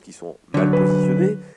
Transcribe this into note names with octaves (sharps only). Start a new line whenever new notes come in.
D3 F#3
B4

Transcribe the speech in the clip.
qui sont mal positionnés